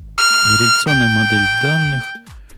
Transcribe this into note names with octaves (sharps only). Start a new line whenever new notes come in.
F6
G5